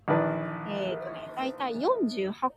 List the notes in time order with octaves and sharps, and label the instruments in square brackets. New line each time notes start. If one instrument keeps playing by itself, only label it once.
[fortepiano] A#1 D#3 E3 B4 D5 A5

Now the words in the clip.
えっ、ー、とね、だいたい48